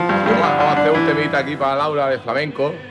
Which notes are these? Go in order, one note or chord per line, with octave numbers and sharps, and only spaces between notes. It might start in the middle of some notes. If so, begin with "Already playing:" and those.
Already playing: F3
G2
G2
D3
D3
D4
E3